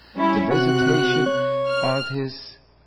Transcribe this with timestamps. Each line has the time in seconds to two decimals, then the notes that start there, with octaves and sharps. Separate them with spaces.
0.15 G3 C#4 E4
0.51 C3 F#4 F#6
1.26 C#5
1.67 F6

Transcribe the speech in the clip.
the visitation of His